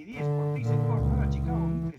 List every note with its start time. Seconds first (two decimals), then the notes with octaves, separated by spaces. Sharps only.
0.15 D3
0.62 A#2 D3
0.99 C#2
1.44 E3